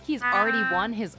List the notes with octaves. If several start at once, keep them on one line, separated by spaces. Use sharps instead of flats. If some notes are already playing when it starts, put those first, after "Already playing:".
B3
B3
C4